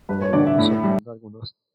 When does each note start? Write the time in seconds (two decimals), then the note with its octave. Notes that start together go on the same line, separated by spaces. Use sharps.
0.09 G2 B4
0.22 C#5
0.33 D3 G3 D5
0.47 E5
0.58 A2
0.83 G3